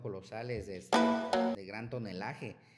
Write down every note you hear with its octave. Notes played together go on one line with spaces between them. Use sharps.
A#3 E4 B4
F#3 A#3